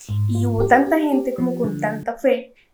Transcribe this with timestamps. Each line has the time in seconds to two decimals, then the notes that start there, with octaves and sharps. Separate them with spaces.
0.09 G#2
0.35 F4
0.60 G4
0.87 G4
1.12 G4
1.38 F3
1.64 D3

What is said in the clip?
Y hubo tanta gente como con tanta fe